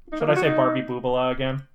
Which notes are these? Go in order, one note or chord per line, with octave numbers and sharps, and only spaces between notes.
D#4
A#3
F3
F#4
D#4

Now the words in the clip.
Should I say Barbie Boobala again?